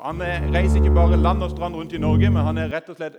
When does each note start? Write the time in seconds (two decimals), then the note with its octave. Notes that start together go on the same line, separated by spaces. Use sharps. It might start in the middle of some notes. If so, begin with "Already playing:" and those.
0.14 D2
1.94 F#1